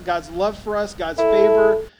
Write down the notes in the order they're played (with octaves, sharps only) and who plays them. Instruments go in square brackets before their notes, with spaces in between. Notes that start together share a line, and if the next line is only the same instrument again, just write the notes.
[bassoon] E4 [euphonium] A4